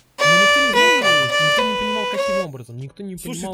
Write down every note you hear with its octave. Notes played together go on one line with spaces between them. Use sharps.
D5
B4
D5
D5
B4
C#5